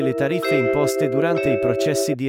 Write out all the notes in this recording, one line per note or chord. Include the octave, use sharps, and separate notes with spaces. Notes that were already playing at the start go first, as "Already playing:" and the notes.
Already playing: E4 A#4 E5
E4 G4 C5 E5
E4 G4 C#5 E5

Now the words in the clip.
le tariffe imposte durante i processi di